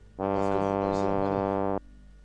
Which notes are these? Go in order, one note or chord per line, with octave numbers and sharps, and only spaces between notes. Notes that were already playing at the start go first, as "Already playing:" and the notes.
G2